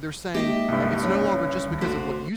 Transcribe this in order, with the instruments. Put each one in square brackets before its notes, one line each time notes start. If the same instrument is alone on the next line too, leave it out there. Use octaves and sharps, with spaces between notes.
[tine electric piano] G#3 A#3 D#4 [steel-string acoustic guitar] G4 D#5 E5
[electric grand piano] C2 G2
[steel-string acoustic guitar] C#3
[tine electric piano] D2 D#3 C#5
[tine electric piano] A1 A3 B6 [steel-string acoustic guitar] D3 F#4 C5